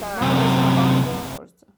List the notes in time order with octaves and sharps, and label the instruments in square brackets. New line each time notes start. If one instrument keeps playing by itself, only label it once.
[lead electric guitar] F#2 C3